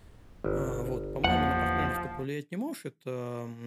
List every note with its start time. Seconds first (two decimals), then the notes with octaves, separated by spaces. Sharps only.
0.44 G1
1.24 E2 F3 A#3 F#5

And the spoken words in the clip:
А, вот, по-моему, на партнеров ты повлиять не можешь, это